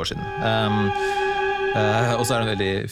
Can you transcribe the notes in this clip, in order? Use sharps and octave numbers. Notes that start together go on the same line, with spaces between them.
G4 G#5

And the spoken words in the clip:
år siden. Um, Eh, og så er det en veldig